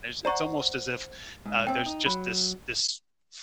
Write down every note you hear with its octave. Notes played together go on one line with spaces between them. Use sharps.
C5 D5 F#5 A#5 C#6
G#2
A2 C4 G5
D#4
F#3 B5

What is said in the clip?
It's almost as if uh, there's just this this